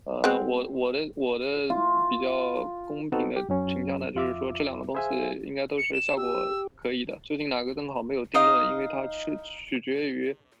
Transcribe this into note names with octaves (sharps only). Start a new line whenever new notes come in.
G#3 C4 F#5
F4
B3 C4 D#4 F#4 A4
G4
F#2 F#3 C#4
F2 F4 E5 D6
G#4 C5 E5 F5 G#5
C#7
E7
G4 E6
D#4 D#5 F5